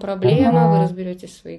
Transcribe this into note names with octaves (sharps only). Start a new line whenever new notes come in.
B2
D#3
F#2
A#3
E3